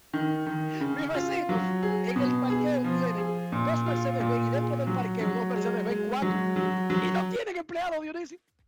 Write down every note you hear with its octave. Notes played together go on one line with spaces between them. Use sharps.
D#3
D#3
C#3
F4
F#3
G#4
B2
G#4
F3
G#4
A#2
F4
A#2
G#4
F#3
F#3
G#3
G#3
F#3
F#3
F#3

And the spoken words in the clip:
Mis vecinos en el parqueo tienen dos Mercedes-Benz y dentro del parqueo dos Mercedes-Benz 4 y no tienen empleado, Dionisio.